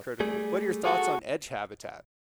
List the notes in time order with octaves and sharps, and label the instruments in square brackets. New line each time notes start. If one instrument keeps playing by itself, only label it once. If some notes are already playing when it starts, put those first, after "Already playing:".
[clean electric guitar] G3 A3 G#4
[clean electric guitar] F4 G#4 A4 [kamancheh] F#4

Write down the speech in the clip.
critical. What are your thoughts on edge habitat?